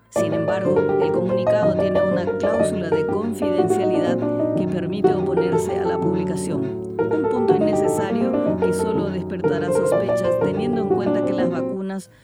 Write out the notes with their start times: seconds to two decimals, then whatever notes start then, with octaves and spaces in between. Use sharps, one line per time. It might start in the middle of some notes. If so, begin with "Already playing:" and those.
0.16 A2 F#3 D5
0.32 D5
0.48 D5
0.65 G2 D3 F#3 C5
0.76 A#4
0.89 G4
1.01 A#4
1.14 A#2 F#3 C5
1.29 C5
1.47 D#5
1.62 F#2 D#3 F#3 D#5
1.79 D5
1.95 D5
2.11 G2 F#3 C5
2.27 A#4
2.43 D5
2.54 D5
2.59 F#2 D3 F#3 D#5
2.92 A#4
3.08 G2 G4
3.12 F#3
3.42 D4
3.58 A2 F#3 F#4
3.70 F#4
3.83 D#4
3.94 D4
4.07 A#2 F#3 C4
4.22 D4
4.39 D#4
4.56 F#2 D#3 F#3
5.04 F#2 D#3 F#3 F#4
5.20 G4
5.37 A#4
5.52 F#2 F#3 A4
5.69 G4
5.85 A4
6.02 F#2 D3 F#3
6.50 A2 F#3
6.99 A2 F#3 A#4
7.11 A#4
7.24 A4
7.36 G4
7.48 G2 D3 F#3 F#4
7.61 D#4
7.73 G4
7.84 A4
7.97 A2 F#3 A4
8.09 A#3
8.21 C4
8.33 D4
8.46 F#2 F#3 D#4
8.62 A#4
8.79 A4
8.95 F#2 D#3 F#3
9.43 G2 D3 F#3 A#4
9.68 C5
9.75 A#4
9.83 C5
9.92 A#2 F#3 D5
10.09 D5
10.24 C5
10.41 F#2 D3 F#3 A#4
10.57 G4
10.73 G4
10.89 F#3 F#4
10.93 A#2
11.06 D4
11.22 C4
11.38 A#2 C4
11.42 F#3
11.55 C4